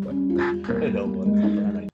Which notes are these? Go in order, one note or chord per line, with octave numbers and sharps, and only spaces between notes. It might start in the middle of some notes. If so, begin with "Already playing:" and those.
Already playing: G3
C#4
F4
G3
A#3
G3
A#3
G#3
D#4
G3